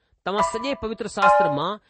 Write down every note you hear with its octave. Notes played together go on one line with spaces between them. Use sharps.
E5 B5 D6
D5 G#5 C6 F6